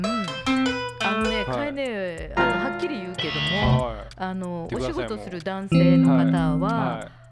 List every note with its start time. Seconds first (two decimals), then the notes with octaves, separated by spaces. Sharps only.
0.04 E5
0.28 C5
0.46 C4
0.66 B4
1.00 A3
1.25 B4
2.37 G#1 F4 A#5
3.20 D2 E5
3.63 D#2 C3 A3
5.72 E3 C4